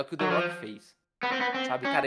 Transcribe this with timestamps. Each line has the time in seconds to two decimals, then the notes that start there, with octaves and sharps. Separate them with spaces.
0.21 F#3
0.31 F3
1.23 B3
1.32 C4
1.41 B3
1.54 C4
1.85 C#4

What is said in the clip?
o que o The Rock fez. Sabe, cara,